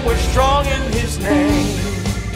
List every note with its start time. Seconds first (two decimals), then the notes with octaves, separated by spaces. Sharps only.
0.06 A#1
1.30 D4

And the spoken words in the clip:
we're strong in his name.